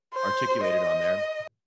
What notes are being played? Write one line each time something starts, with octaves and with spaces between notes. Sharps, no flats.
C5
D#5